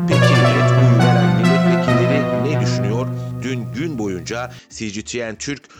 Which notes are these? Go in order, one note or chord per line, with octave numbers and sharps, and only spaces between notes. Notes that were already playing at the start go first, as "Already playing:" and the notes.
Already playing: F3
B2 C#5
D5
B2 D5
E5
B2
B2
F3 F#5
F3
F3 E5
F3
B2 D#5
B2
B2
B2